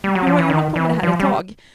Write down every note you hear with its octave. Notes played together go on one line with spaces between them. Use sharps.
G3
F#3
F3
E3
D#3
E3
F3
G3